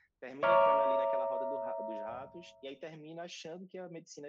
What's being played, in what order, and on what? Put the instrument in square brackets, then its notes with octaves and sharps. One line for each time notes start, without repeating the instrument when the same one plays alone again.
[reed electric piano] C#5 D6 F6 [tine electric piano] E5 A#5